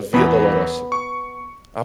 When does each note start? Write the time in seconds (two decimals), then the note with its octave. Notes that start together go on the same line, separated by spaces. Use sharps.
0.14 E2 E3 B3
0.92 C#6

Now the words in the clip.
via dolorosa, a